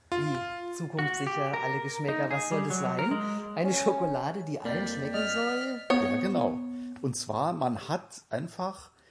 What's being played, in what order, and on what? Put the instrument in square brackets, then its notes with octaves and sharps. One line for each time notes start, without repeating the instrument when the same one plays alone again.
[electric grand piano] F4
[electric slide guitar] F#4
G4
A#4
D#4
G#4
G3
F#3
A#4
G#3
[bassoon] C#4
[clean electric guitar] F2 G3 [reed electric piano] A#3 [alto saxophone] D5
[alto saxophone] D5 [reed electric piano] D#5 [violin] F6 B6
[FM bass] B3 [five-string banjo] C#5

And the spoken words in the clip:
Wie? Zukunftssicher, alle Geschmäcker. Was soll das sein? Eine Schokolade, die allen schmecken soll? Ja, genau. Und zwar, man hat einfach